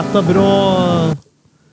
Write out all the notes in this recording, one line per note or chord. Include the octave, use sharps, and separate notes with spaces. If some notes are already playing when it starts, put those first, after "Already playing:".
Already playing: A2 C#3 G3 B3 E4 G4
A2
E2 G2 C#3 G3 B3
B2
A2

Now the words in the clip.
äta bra.